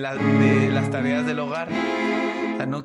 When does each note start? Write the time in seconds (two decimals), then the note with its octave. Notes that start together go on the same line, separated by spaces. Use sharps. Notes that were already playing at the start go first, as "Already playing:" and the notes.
0.17 A2 D3 A3 C#4 G#4
0.97 B3
1.71 A3 C4 E4 F4 G#4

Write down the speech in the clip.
la, de las tareas del hogar. O sea, no